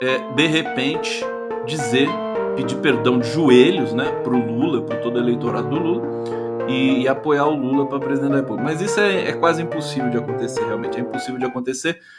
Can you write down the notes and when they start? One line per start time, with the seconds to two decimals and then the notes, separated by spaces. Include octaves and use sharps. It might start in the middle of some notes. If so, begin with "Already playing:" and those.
Already playing: C5
0.09 A3 C6
0.37 A4
0.65 A#3 F#5
0.94 A4
1.22 C5
1.51 A4
1.79 A#3 F#5
2.07 A3 C6
2.35 G3 A#4
2.64 D#4
2.92 D#3 A#4
3.21 D5
3.49 A4
3.77 G5
4.05 A4
4.34 G5
4.61 D#3 D#4
4.91 D5
5.18 D3 D#4
5.47 F#4
5.75 A#2 A4
6.03 D4
6.32 A4
6.60 C5
6.89 D#5
7.16 A4
7.45 C3 D#5
7.73 A5
8.02 A#4
8.30 D#5
8.58 D3 F#5
8.87 A#4
9.15 A#2 A4
9.43 F#5
9.71 D3 D5
10.00 F#5
10.28 C3 G4
10.56 A#2 A#4
10.85 A2 G4
11.14 F#5
11.41 G5